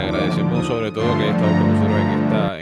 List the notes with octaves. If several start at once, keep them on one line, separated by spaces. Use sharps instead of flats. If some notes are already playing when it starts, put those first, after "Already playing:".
Already playing: D#2 D3 F3
D6
D#6
G2 D3 F3 A3 C6
A#5
A#5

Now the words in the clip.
agradecemos sobre todo que haya estado con nosotros en esta,